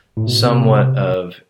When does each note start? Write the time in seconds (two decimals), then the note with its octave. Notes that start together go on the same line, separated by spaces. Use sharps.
0.17 A2
0.27 B2
0.42 C3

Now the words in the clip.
somewhat of